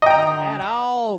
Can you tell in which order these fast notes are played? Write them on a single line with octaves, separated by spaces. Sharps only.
D#5 G5 A#5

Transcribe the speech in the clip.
Um, at all.